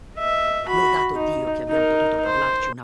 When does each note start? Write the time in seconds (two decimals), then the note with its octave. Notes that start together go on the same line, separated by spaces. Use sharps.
0.16 D#5 E5
0.66 F#4 B5
1.15 D#4
1.69 D#4 A#4
2.26 C5